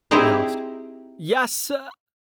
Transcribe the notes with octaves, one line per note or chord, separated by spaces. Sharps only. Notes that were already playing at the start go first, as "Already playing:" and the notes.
C4 D#4 E4 G4 G#4 C5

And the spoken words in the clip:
he asked. Yes, sir.